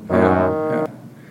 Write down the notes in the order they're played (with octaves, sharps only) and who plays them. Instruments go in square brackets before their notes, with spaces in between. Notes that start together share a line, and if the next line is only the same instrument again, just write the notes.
[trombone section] F#2 [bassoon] D#3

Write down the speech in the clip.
Yeah, yeah